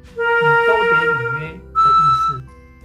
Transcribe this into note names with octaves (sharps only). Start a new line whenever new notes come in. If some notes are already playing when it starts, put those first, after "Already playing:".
A#4
E6